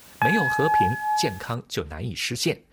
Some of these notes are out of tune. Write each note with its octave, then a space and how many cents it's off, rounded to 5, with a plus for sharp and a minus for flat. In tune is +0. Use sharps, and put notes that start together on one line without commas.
G#5 +40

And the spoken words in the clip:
：“没有和平，健康就难以实现；